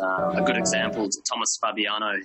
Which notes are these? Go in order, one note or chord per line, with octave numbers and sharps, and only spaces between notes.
F#3 D5 F#5
F#3
D5 F#5
F#3
C#5 E5
C#3
G#3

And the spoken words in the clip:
Uh, a good example is Thomas Fabbiano.